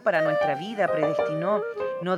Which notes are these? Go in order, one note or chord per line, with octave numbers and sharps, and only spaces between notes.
D#5
D5 F5
G5
C5 D#5
D5
A#4 D5
G#4
A#4
G#4
C5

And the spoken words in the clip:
para nuestra vida, predestinó. No